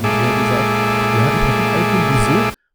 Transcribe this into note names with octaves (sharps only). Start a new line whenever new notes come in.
A#2 G#3 G#4 A4 E5 D6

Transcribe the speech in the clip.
Und sie hat gesagt, ja, ich habe ein iPhone. Wieso?